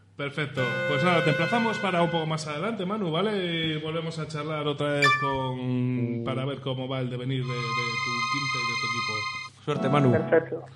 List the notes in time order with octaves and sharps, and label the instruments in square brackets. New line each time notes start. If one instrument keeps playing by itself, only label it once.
[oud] F3 G3 [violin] C5 [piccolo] F#6
[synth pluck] D6 A6 D7
[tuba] A#2
[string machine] C6 D#6 C7
[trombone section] D3 E3 [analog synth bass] F#3 [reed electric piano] A3 B3 [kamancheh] F#4 E5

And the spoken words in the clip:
Perfecto. Pues nada, te emplazamos para un poco más adelante, Manu, ¿vale? Y volvemos a charlar otra vez con para ver cómo va el devenir de, de tu 15 y de tu equipo. Suerte, Manu. Perfecto.